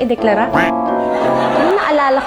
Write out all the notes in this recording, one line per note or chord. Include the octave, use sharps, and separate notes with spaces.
A2 F3 A#3
F3 A#3 C#4 E4
F#3 B3 D#4
C3 E3 G3 A#3
D#3 G3 B3 E4